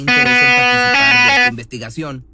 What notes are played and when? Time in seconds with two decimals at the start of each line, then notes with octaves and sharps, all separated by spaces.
0.08 B3
0.26 B3
0.94 C#4
1.11 B3
1.28 C#4
1.37 B3